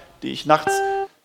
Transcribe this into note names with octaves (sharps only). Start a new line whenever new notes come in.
G4